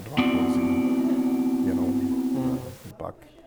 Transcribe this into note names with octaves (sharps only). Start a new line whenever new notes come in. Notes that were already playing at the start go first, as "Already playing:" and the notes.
B3 C4 E4 F#4 D5